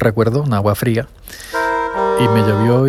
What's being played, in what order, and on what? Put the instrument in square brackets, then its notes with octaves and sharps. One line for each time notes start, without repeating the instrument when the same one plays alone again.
[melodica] E4 A#4 C5
[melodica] G3 [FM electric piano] A#4 A#5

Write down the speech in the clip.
recuerdo, un agua fría y me llovió